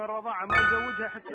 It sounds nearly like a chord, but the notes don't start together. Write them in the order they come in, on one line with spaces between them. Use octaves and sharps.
D#6 A6 C#7 F#6